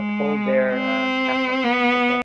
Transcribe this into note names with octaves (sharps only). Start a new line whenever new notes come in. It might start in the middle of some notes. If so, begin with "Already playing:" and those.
Already playing: G#3
C4
B3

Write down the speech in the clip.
pulled their uh, calf muscle and they can't